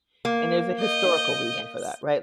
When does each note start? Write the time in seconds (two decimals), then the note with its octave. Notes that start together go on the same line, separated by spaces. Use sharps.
0.25 A#3
0.80 D#5 G6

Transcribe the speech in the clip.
And there's a historical reason yes. for that, right?